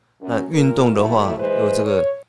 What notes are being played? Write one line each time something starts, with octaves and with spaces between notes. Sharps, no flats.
F#2
A#2 A#4
D#2 A2 F#3 A3 E4
E3 G#3 B4 C5
C#5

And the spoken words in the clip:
那运动的话，又这个